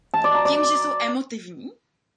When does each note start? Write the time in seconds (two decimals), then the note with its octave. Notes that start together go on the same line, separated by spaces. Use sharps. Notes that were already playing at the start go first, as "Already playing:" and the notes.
0.14 A5
0.24 D5
0.35 A#5
0.45 D5